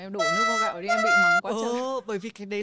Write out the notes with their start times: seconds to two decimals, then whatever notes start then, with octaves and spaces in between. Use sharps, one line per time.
0.19 E5
0.88 F5
0.97 E5
1.05 F5